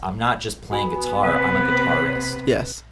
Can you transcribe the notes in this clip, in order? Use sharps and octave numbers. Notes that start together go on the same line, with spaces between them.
B3 F#4 G#5 B5
C3 B4 D#7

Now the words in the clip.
I'm not just playing guitar. I'm a guitarist. Yes.